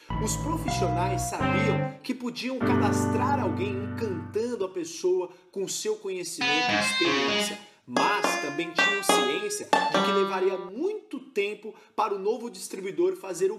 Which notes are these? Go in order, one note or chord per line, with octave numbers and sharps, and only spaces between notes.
A1 D#3 B5
B1 F5 B5
G2 D3 C4 C#5 D6
G2 B2 A3 D4
B3
G#2
C5
C#3
G#3
G#4
F4
G4
G#4
A5
G3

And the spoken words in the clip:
Os profissionais sabiam que podiam cadastrar alguém encantando a pessoa com seu conhecimento e experiência, mas também tinham ciência de que levaria muito tempo para o novo distribuidor fazer o